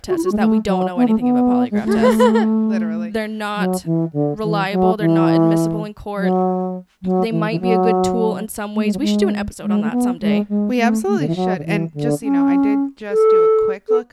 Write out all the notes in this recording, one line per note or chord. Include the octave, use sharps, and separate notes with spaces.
F#4
E4
F#4
G#3
A3
F#3
B3
A3
B3
G#3
A3
F#3
E3
D3
E3
F#3
E3
F#3
F#3
E3
E3
F#3
A3
G#3
F#3
G#3
G#3
A3
B3
G#3
G#3
A3
A3
D3
E3
F#3
D3
E3
D3
C#4
A4
A4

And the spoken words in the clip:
tests, is that we don't know anything about polygraph tests. Literally. They're not reliable. They're not admissible in court. They might be a good tool in some ways. We should do an episode on that someday. We absolutely should. And just so you know, I did just do a quick look